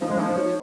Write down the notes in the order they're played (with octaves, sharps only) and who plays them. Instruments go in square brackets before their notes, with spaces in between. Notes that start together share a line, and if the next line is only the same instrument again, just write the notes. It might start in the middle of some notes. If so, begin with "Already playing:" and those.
[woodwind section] F3 [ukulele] D#4
[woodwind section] G#3
[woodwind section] F3 [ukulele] D#4
[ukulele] C#5